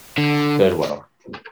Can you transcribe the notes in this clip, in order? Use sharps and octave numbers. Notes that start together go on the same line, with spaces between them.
D3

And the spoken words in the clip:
Entonces, bueno,